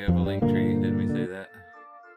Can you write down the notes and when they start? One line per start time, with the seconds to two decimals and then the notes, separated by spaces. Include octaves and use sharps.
0.08 F2 F3
0.26 G2 G3
0.42 G2 A#2 D3 A#3
1.09 D3